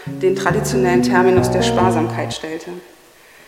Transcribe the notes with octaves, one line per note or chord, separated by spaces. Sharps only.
C#3
G3
D2
B3
B2
F#3
B1
A#3
A#2
A#3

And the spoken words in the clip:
den traditionellen Terminus der Sparsamkeit stellte.